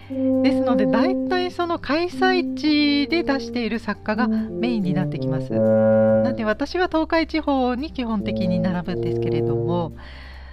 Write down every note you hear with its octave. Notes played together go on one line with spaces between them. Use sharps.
C4
C4
A#3
A3
F3
D3
C3
A2
A2
A#2